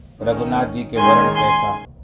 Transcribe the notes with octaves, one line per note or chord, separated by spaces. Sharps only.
D#3 A#3 C#4
D#3 G#3 C#4 G#5 C6
G#5 C6